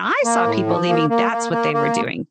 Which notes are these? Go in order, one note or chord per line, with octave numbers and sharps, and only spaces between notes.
A#3
A2
F3
A#3
A#3
A#3
A#3
A#3